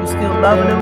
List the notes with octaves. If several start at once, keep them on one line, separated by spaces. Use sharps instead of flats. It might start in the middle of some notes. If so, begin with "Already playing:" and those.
Already playing: F2 D3 A3
F2
A3
F#3